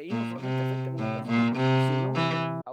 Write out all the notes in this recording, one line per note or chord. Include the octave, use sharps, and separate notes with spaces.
A#2
C3
A2
A#2
C3
E3